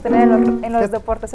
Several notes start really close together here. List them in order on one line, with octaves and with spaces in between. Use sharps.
A#4 B3 F#4 A#3